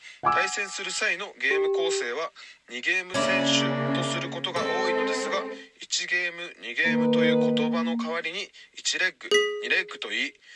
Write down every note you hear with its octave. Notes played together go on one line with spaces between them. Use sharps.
F#5 G#5 D6 E6
G4
C#3 A#3 C#4 D4 E4
G#3 C4 A4
D#3 A#3 B4
G#4 B6